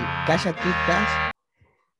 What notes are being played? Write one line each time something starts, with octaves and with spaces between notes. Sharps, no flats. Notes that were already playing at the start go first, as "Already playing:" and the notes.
Already playing: F2 C#3 F3
D#2 D#3 G3 C#5 F5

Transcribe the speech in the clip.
ir kayakistas